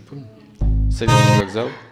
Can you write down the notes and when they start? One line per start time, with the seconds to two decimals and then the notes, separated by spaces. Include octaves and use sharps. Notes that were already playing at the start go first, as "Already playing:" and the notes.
0.61 G#1
1.08 G#2 B2 D3 D#4 C5 A#5